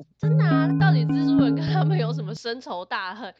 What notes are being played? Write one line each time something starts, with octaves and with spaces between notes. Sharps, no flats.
D#3
C#4
D#3
C#4
D#3
D#3